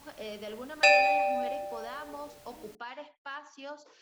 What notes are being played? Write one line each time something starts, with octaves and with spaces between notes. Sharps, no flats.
D5 G5 D#7 E7